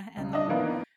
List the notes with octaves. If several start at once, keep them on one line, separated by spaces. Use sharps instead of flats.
C#2 C#3
D4 D#5
D#3 E3 A#3 B3 D4